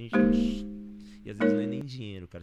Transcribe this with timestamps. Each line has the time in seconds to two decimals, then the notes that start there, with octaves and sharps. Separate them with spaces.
0.13 G#3 A#3 D#4 G4 C5
1.40 G#3 A#3 D#4 A#4 C#5